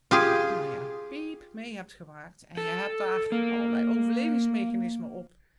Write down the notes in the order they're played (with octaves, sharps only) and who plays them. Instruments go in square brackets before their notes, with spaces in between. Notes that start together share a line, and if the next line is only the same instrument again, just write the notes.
[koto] F4 G4 G#4
[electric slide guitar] A4
A#3